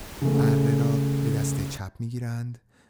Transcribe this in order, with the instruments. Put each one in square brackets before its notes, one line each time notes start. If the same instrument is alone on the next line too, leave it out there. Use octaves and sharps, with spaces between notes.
[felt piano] C#3 A3